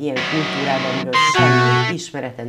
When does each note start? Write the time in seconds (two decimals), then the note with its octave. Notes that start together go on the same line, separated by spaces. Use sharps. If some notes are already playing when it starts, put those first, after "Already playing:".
0.17 F#2 D#3 B6
1.14 D#3 C6
1.35 B2 A3 F#4 A5 G#6